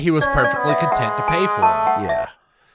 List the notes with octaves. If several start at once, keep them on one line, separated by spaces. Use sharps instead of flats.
C#4 D5
D5
B3
E5
G#3 F#5
G#5
A3 A5
F#5
E5